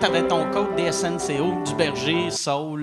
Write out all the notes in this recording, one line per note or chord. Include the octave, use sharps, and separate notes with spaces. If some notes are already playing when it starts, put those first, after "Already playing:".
Already playing: F#3 G3
C4
C4
G3
G3
E4
G3
G3
F#4
D4
F#4
A2
G3
A2
A2